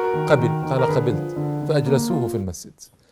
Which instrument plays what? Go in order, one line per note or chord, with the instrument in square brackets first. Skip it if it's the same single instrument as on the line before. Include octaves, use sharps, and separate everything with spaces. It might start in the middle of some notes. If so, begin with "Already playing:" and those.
Already playing: [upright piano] F#4 A#4
[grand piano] D#3
D#3
D#3
[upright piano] A#4
[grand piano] D3 [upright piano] G#4 B4
[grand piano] F3
D3
D3
A#3
F4